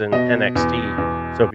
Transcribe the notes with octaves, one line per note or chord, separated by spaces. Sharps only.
B2 D#5
E2
E2